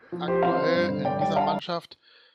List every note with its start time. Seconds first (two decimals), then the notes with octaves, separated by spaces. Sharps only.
0.12 F3
0.28 F3 G4 C5
0.43 C4 C5 F5
0.59 C4
0.75 G2
0.89 D3
1.05 G2 D5 G5
1.21 G3 D5 G5
1.36 D3 F5 A5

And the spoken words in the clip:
aktuell in dieser Mannschaft